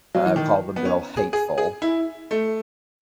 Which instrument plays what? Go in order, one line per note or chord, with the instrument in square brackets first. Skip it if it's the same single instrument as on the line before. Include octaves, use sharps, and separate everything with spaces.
[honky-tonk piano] F#3
E3
D#3
B3
C#4
G#4
G#4
G#4
E4
A3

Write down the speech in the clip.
called the bill hateful.